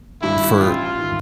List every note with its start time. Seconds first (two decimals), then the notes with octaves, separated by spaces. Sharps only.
0.21 G2 D#3 E4
0.60 A1 F4
1.00 D#3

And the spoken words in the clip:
for